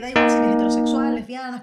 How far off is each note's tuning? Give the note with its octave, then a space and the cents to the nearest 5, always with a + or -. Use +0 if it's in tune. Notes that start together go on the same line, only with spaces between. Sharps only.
A#3 +25 D#4 +0 G#5 -5